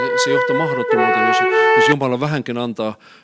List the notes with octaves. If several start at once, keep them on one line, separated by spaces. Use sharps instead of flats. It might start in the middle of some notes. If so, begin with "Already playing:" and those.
Already playing: B4
A4
F#4
A4